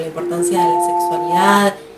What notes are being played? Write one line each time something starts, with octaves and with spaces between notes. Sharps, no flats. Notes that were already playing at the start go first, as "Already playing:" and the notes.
F4
F4
A5
F5
A5
F4
A5